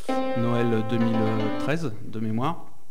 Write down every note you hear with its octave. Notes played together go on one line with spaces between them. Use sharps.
C4
B3
C4
C4
D4